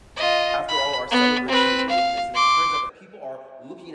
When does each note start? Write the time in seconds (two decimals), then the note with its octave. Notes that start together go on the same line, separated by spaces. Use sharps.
0.16 F4 D#5
0.69 B5
1.11 B3
1.48 C4 B4
1.89 F5
2.34 C6 D6